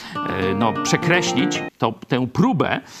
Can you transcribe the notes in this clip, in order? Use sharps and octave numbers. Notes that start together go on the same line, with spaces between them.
D4
C#3
A#3
D#5
D4
G5
F3
A#4
C4
D3
D#5